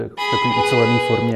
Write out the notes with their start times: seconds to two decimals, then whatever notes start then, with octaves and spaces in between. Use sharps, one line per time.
0.17 G#4 B5
0.52 G#4 B4